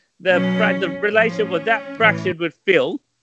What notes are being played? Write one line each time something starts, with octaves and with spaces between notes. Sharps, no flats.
B2 F#3 C#4
A2 F3 C#4
A2 E3